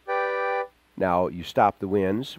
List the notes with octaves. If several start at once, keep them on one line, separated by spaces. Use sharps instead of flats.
G4 B4 D5 G5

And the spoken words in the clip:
Now, you stop the winds.